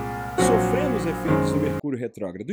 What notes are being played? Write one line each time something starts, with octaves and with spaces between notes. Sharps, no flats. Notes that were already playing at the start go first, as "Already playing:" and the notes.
Already playing: C2 A#2 G#3
A#1 A#2 F#3 C4 F#4
F#2 D#3 G#3 C4